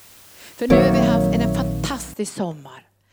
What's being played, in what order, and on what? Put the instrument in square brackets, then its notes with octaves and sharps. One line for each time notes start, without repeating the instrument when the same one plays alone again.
[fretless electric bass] A#1 D#3 C4 [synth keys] F#3 C#5 E5 [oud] A#3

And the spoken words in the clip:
För nu har vi haft en fantastisk sommar.